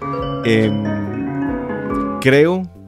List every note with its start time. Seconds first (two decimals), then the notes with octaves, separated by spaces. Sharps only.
0.01 C#3 G#4
0.13 B4
0.22 C#3 C#5
0.44 C#3 C#5
0.64 C#3 C#5
0.85 D#4 D#5
1.07 F#4
1.14 C#4
1.27 C#3
1.35 C#4
1.42 D#4
1.49 B3
1.69 G#3 D#4
1.86 F#4
1.90 C#4 G#4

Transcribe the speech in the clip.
Em, creo